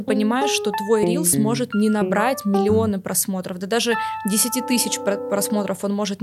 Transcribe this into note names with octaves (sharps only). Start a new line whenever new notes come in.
C4
G#4
A5
F3
C#3
F6
F#3
D5
G4
G2
A5 E6
C4 D4 B4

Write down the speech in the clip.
понимаешь, что твой рил сможет не набрать миллионы просмотров, да даже 10 тысяч просмотров он может